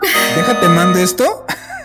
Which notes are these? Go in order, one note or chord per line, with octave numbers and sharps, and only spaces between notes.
A#2 G#3 B3 A#5 D#6